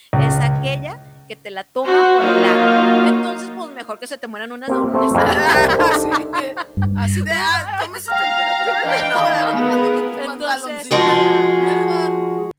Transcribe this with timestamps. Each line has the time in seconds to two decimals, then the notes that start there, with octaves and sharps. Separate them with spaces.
0.13 C#2
1.83 F#4 C5
2.18 F#3 A#3 D#4 F4 F#4 F5
4.68 A#3 C4 G4
4.94 A3 C4 E5
5.15 F2 E3 A#3 G#4
5.31 G4
5.55 C2 G4
5.79 D4 D#4 A4 C5 A5
6.77 G2
8.08 F5 G5 A#5 F6
8.85 E3 D4 D#5 G5
9.15 D#3 F5 B5 D#6
9.55 B3 G#4 A#4
10.91 F3 G#3 F#4 G#4